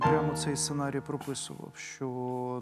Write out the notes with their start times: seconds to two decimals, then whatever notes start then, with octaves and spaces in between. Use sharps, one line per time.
0.01 D#2 A#4 A5 C6